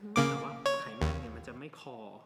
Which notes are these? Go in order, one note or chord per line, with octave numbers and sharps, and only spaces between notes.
C#3 A#3 D6
C#5
D#2